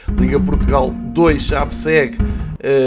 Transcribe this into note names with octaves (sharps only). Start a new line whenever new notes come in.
G#3
F#3
E3
F#3
A#3
G#3
A#3
C#4
B3
B3
A#3
G#3
E3
D#3